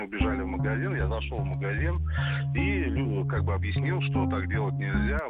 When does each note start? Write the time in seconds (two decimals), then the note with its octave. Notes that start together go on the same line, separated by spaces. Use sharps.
0.20 C#2 C4
0.59 C#3
0.99 C#2
1.38 C#3
1.78 D#2
2.18 C#3
2.57 D#2 C#4
2.96 C#3
3.36 F2
3.76 C#3
4.15 F2 C4
4.54 C#3
4.94 C2 G#3